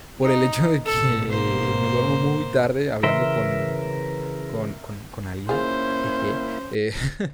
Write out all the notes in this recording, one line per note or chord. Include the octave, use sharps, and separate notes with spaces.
D#4
G#1 B2 A4
A#3 C5
C#3 E3 A#4 E5 C6
A#3 C#4 E4 F4 G#4 C5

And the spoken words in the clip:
Por el hecho de que me duermo muy tarde hablando con, con, con, con alguien. Jeje. Eh,